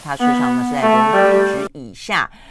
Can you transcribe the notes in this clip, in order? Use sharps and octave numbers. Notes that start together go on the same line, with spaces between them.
B3
A3
G3